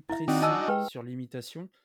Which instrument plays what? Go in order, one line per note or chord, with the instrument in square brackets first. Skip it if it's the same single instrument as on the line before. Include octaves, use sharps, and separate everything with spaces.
[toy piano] E4 E5
[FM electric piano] D#3 [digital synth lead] C4 [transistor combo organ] D4 D#4 F#4
[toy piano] D#5 A5 E6 [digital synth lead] G#5
[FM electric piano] G#3 [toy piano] G4 B4 G5